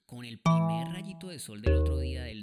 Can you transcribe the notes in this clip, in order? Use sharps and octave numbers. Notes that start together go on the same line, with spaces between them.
E3
D#2